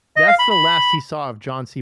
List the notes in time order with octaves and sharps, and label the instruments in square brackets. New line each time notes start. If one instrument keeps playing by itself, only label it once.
[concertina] D#5
F5
B5
B5